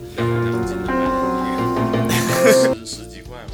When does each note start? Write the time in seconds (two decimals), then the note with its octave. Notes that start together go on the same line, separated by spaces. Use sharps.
0.18 A#2 F4
0.35 F4
0.53 F#3
0.71 F#3
0.88 C4
1.06 C4
1.23 F#3
1.41 C4
1.58 A#2 F4
1.76 A#2 A3
1.93 A#2 A3
2.11 B2 F4
2.29 C3 A3
2.46 C4